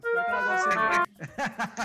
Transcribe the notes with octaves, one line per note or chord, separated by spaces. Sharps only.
A#4
F5
B4
F#4
D5
A3
F4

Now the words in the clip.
Espero que ela goste de cerveja.